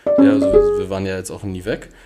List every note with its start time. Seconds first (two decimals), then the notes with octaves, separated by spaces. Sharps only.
0.06 D5
0.18 C#4
0.30 C#4
0.42 D5
0.53 G#4